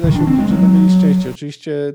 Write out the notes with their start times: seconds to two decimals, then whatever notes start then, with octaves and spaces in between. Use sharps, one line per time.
0.04 D#3
0.15 D4
0.27 C4
0.39 G#3
0.51 F#3